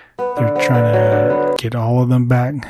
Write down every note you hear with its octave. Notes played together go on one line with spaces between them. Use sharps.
B3 B4
D3
B3 C5
D3 B4
F#3
D3
B3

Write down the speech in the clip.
They're trying to get all of them back.